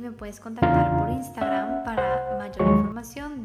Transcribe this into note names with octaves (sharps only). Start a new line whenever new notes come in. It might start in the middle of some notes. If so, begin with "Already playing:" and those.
E2 C#3 D4 F4 F5 A#5
C#4 E5 F#5
C2 C5 F#5
D#2 F3 F#3 G#3 C#5 C#6